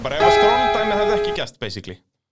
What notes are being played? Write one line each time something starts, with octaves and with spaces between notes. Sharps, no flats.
G#4 E5 G5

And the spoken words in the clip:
Bara ef að stróldæmi hefði ekki gæst, basically.